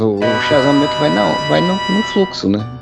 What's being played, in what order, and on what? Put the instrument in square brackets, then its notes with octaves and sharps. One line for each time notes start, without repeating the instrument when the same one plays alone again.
[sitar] B2 [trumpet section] G3 B5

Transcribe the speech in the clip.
Ele... O, o Shazam meio que vai, não, vai num, num fluxo, né?